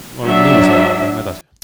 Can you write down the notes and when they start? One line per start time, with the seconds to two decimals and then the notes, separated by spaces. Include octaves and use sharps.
0.22 F#3 D4 E5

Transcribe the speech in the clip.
oleme nõus ja lähme edasi.